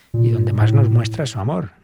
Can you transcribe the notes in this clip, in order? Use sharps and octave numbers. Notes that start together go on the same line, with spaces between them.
A#2
A2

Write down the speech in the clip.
y donde más nos muestra su amor.